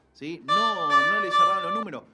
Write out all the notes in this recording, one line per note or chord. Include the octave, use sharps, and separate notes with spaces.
D5
D5
D5